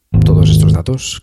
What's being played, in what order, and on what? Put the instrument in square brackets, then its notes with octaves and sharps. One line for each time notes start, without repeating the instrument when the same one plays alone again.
[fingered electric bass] G#1 D#2